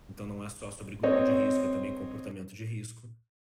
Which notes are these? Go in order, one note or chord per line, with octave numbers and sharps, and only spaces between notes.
C4 C#5 D#5